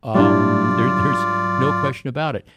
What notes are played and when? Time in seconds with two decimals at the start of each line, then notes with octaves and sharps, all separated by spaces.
0.14 G#2 F#3 G3 D4 E4 F4 D5